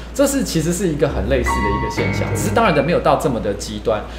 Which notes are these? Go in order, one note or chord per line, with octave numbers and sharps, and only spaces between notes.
C2
A#5 C#6 B6
G1 G#2 C7 C#7
D7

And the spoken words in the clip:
这是其实是一个很类似的一个现象，只是当然的没有到这么的极端。